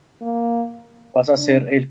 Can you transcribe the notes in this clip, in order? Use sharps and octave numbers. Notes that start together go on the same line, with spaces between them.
A#3
D4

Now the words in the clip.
pasa a ser el